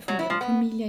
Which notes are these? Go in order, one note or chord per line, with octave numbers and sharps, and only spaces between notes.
F#3
E4
F3
B3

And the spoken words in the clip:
von ihrer Familie,